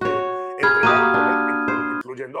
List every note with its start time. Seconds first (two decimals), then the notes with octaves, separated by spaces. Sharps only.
0.01 F#4 C#5
0.63 G#4 B5 F6 G#6
0.83 A#3 F#4 G4 D#6 D#7
1.14 D4
1.68 C5